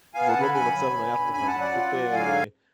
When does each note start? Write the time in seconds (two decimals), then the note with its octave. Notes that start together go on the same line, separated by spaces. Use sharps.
0.14 B3 F5 G#5
0.28 F#5 A5
0.34 D3
0.41 G#5 B5
0.54 F#2 G#5 B5
0.74 F#3
0.94 B3
1.14 D3
1.33 F#2 G#5 B5
1.47 F#5 A5
1.53 F#3
1.60 D5 F#5
1.73 F4
1.93 F#3
2.12 D3 F5 G#5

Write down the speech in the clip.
ועוד לא ממצב נייח בכלל. זה פשוט אה,